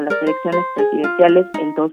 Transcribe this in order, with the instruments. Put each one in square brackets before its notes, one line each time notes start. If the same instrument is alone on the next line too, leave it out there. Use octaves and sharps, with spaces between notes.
[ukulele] A#4 D5
C5
C5
G#4
F4
F4
D#4